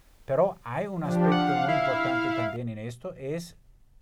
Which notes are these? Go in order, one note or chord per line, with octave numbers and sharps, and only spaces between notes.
F3 D4 G4
F5 F#5
E4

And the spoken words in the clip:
Pero hay un aspecto muy importante también en esto, es